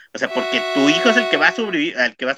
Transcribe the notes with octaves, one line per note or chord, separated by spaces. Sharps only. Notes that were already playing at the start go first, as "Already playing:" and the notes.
F#4 E5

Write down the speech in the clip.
O sea, porque tu hijo es el que va a sufrir, el que va a